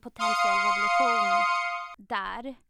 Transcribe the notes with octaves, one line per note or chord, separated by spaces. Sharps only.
F5 C6 D#6 C#7